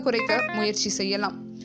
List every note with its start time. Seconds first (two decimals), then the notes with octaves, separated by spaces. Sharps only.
0.19 C5
0.29 D#4
0.39 D#5
0.49 F4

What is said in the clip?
குறைக்க முயற்சி செய்யலாம்.